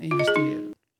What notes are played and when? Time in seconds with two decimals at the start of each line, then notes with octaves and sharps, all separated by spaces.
0.11 F4
0.19 D#5
0.28 G#4
0.36 D#4